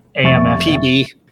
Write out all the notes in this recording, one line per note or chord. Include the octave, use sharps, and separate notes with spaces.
F1 E5 C#6 A6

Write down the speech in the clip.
AMF,